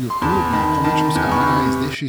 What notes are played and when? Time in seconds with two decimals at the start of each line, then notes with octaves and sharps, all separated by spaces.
0.10 C6
0.22 E2 A5 B5
0.53 D#3 A5 B5
0.84 D#3 A5 B5
1.16 E2
1.31 B5 C#6
1.47 C3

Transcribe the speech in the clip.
YouTube, comente nos canais, deixe